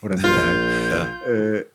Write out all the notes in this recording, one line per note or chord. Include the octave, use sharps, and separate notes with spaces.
A#1 F4 G6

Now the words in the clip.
hvordan det er, ikke? Ja. Øh,